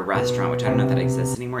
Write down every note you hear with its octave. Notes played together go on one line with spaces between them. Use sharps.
B2
C3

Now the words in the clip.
restaurant, which I don't know if that exists anymore.